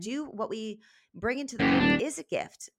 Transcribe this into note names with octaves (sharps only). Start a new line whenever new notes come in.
F#1 F#2 G4
D#1 D4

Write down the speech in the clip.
do what we bring into the room is a gift.